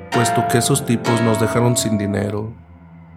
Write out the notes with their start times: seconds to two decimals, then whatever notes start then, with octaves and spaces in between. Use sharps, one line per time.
0.12 A2 F3 G3 F5 G5 A#5
1.05 C#4 D#4 E4 A#4 C#5